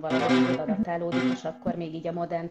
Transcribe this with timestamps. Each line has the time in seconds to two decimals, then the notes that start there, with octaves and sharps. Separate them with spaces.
0.10 B2
0.19 A2
0.29 B2
1.12 B2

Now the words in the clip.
valahogy így odadatálódik, és akkor még így a modern